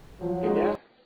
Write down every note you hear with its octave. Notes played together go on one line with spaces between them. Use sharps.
F3 F#3
G#3 D#4 F#4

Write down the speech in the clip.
Ele é,